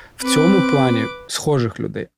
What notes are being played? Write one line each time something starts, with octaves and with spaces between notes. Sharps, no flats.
C4 B4 D6